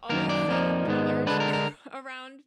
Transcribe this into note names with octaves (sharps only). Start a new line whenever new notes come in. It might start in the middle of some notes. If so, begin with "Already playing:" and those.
F#2 D#3 A#3 A#4
D5
F2 F3 A#3 D#4
G#2 D#3 G#3 B3
D3 G#3 D4 B4
A#4
A#4